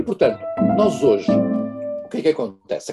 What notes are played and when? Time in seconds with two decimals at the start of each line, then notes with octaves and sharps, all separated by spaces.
0.21 E5
0.57 A2 G3 C4 E5
0.69 F5
0.82 E5
1.28 A2 G3 C4 D5